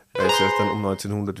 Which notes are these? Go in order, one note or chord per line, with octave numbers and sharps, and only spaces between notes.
G#4 B4 C5 A#5 C6